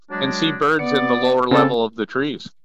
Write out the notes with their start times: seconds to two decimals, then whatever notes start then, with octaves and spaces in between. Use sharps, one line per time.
0.10 F#3 G#3 D4
0.79 B3 D5 C#7
1.51 C#3 C4 A4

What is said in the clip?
and see birds in the lower level of the trees.